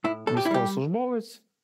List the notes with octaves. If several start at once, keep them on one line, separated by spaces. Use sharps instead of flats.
A2 E4
A2 A4
G4
E4
G3 G4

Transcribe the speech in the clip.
військовослужбовець,